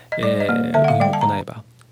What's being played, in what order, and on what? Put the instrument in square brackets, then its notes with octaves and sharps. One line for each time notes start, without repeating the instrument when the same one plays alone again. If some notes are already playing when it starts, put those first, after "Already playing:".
[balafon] D#5
G3 D5
D#5
A#3
D3 E5
F#5
F5
G3 G5
A5
A#5